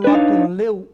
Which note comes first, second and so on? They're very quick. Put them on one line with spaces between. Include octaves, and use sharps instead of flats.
B4 D4 C#5 D#4 F5